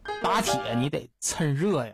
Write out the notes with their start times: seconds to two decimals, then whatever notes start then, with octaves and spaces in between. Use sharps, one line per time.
0.05 G#4 G6
0.21 A#3 E5
0.47 G4 D5 F5 G#5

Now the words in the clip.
打铁你得趁热呀。